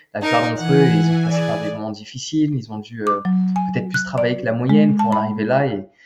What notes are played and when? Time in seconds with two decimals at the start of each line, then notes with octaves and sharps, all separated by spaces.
0.22 D#4 A#4
0.57 E3 F#5 G#5
1.30 G#4 D5
3.07 D6
3.25 F#3
3.56 G#5
3.94 F#6
4.18 D5
4.69 G#3
4.99 A5
5.12 B5